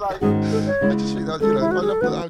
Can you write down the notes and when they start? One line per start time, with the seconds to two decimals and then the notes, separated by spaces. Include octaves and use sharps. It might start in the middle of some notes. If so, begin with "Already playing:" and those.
0.21 G#2 D#3 G#3 C#4 F#4 G#4
0.52 A4
0.67 C#5
0.81 C#3 G#3 B3 E4
1.41 D#3 G#3 C#4 A4
1.60 E4
1.71 F#4
1.81 G#4
1.91 A4
2.01 D#3 A3 C#4 F#4 B4